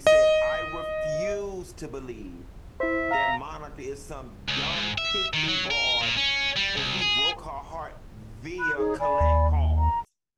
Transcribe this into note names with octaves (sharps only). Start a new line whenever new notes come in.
D#5
E4 C5 E5
F5 A#5
C#2
G#2
E5
D#3
F#3
A#4
A#2
C#4
G3
C2
G#4
B5 F#6
D#4 G#4 C#5
D5 G#5 B5
D#2
A#5